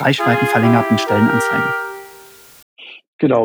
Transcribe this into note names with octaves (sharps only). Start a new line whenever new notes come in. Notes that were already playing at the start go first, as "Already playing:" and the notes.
F4 G#4
E4 G4
G4 A#4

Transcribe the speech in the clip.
Reichweiten verlängerten Stellenanzeige. Genau,